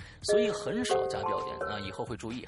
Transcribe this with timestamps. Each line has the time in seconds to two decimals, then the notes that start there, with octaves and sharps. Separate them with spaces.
0.28 G#4 D#5
0.89 G4 A4 C5 F#5
1.23 A5 C6
1.61 A#4 B4 C#5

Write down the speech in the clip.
所以很少加标点啊，以后会注意。